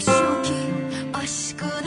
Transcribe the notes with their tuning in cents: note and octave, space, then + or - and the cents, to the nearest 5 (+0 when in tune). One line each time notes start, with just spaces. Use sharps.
C4 +20 F4 -25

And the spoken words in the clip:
şu ki aşkın